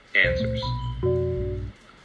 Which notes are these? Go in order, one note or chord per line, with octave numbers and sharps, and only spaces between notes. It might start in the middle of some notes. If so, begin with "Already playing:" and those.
B1 E2 C5
C#2 A#2 A3
A#1 B2 B5
F2 B2 F#4 D5
A#1 G2